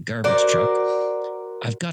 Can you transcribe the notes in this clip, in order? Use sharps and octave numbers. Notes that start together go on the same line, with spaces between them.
F#4 A#4 C5 D5